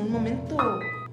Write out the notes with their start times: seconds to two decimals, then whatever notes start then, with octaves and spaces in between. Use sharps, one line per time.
0.12 F1
0.59 D#6
0.81 B6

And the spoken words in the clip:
un momento